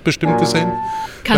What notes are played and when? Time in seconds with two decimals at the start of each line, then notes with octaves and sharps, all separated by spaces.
0.24 A#2 F#3 A#3 D4 G#5
0.56 A5